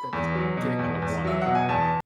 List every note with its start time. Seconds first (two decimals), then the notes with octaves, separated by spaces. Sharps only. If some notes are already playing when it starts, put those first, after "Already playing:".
Already playing: B5
0.13 E2
0.35 F#3
0.57 B2
0.79 E2
1.02 E2
1.24 F#3 E5
1.42 B2 F#5
1.55 G#5
1.69 E2 A5